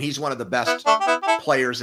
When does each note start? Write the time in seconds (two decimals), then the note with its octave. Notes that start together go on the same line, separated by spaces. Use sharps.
0.66 B3 E4
0.86 A3 D4
1.01 G4
1.07 B3 E4
1.23 G4
1.27 E4 A4